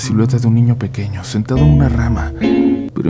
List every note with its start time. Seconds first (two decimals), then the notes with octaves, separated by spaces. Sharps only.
0.03 C3
1.54 G1 D2 A#3 E4
2.41 A3 A#3 C4 C#4 F4 G#4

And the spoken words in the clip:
silueta de un niño pequeño sentado en una rama, pero